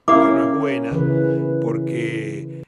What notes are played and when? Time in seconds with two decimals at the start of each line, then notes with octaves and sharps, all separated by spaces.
0.08 C#4 E4 A#4 F5 D6
0.91 C#3 E3 B4